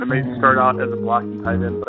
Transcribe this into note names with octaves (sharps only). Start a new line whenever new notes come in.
C#3
B2
A#2
G#2 F#4
A#4
G#3
D#4
F#2 D#4
G#4